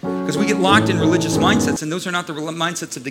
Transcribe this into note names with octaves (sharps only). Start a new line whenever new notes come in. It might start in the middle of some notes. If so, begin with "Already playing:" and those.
F#3 C#4 F#4 A4
F#3 C#4 F#4 A4
A2 E3 A3 D#4 A4
A2 E3 A3 D#4 A4
F#2 D#3 G#3 B3